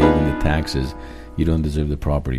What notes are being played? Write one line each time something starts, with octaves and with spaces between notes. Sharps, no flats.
B3 D4 D#4 F4 G#4 B4